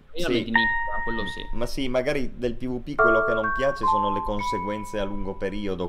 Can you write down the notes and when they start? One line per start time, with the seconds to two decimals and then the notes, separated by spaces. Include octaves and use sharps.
0.56 A#5
2.99 A4 E5 F#5 C#6 D6 F6
3.44 C#6 G6
3.83 A5 C6
4.39 B5 C#7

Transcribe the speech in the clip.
Sì. Nicchia, quello sì. Ma sì, magari del PvP quello che non piace sono le conseguenze a lungo periodo,